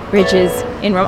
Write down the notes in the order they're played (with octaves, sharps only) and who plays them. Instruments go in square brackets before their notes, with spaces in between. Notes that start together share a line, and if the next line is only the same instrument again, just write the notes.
[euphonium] B3 [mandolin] A4 C#5 E5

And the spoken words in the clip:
bridges in Rome.